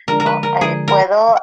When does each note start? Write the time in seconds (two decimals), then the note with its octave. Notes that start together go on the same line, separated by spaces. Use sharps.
0.08 D3 F3 G#3 D4 A#4
0.20 A#4
0.26 B4
0.43 A#4
0.61 D3 F3 G#3 D4 G#4
0.88 A#4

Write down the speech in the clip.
¿no? Eh, puedo